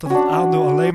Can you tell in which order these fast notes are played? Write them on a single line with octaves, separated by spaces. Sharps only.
C#4 F#4 D4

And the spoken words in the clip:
dat het aandeel alleen